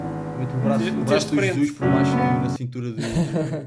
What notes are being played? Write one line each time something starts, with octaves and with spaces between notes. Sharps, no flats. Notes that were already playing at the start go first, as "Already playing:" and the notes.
Already playing: G#1 G#2 E3 B3 D4
A3
F#2 C#3 F#3 A3 C#4 D4
B3